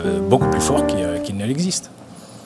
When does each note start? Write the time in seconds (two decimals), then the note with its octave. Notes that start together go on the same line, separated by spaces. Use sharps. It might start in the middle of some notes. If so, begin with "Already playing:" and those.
0.04 G3
0.41 D#2
0.77 D4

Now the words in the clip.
beaucoup plus fort qu'il ne l'existe.